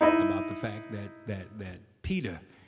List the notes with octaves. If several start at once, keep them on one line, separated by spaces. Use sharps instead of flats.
D#4 E4 D#5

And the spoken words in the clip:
about the fact that, that, that Peter,